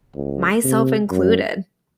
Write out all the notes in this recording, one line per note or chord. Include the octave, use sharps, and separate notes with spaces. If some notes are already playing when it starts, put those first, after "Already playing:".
C#2
C3
F#2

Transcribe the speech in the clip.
myself included,